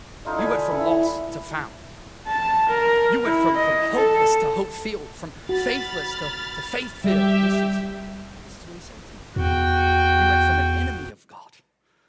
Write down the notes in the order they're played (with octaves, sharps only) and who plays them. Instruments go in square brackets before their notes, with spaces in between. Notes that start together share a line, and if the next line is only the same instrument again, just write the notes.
[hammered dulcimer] D#4 F4 A4 D#5
D3 G#5 B5
E4 A4 B4
[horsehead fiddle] A5
A#4
E4
D#5
A4
[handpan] F#4 [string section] B5 F6 A6
[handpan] G3 [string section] G4 E5 G5
[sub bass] E2 [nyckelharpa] F#4 G5